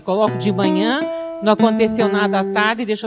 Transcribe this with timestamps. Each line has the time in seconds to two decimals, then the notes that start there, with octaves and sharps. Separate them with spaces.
0.27 B2
0.64 D#4
1.01 E4
1.59 A3
2.00 G3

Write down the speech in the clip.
coloco de manhã, não aconteceu nada à tarde, deixa